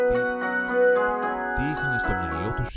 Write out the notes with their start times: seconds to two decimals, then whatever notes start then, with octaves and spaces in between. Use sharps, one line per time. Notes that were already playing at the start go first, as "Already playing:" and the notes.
Already playing: F#2 F#3 B3 B4
0.14 F#4 F#5
0.41 F#2 F#3 F#4 F#5
0.68 B3 B4
0.95 G#3 G#4
1.22 F#2 F#3 G#4 G#5
1.76 F#4 F#5
2.03 F#2 F#3 E4 E5
2.31 C#4 C#5